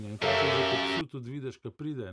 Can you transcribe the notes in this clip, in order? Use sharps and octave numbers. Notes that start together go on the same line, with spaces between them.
F#2 G4 A4 A#4 E5 F5